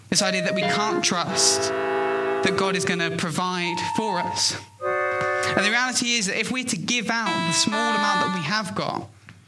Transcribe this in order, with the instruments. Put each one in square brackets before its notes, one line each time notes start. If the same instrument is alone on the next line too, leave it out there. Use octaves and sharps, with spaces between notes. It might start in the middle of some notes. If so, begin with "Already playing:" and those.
[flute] D#5
[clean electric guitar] G#4 F5
[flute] F4
[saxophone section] C#3 E3 A3 [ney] G4
[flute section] A5 A#5
F#4 C5 D5 D#6
[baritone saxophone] E4
D4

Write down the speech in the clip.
This idea that we can't trust that God is going to provide for us. And the reality is that if we're to give out the small amount that we have got,